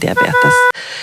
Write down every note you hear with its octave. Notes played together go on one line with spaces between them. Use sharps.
B4
B4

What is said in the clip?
diabetes.